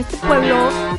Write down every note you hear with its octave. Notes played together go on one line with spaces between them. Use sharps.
E3 G3 A3
F3 D#4 E4 G#4